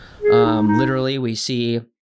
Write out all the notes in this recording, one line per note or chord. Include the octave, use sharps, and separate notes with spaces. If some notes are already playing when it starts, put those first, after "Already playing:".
G#4
D#4
D#4